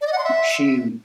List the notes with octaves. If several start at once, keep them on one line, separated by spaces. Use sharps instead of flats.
D5
D#5
F#5
C6
E5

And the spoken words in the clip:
she